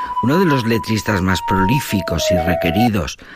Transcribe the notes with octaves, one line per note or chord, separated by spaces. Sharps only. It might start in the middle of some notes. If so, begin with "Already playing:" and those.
Already playing: B5
A#5
E5
D#5
F#5
E5
F#5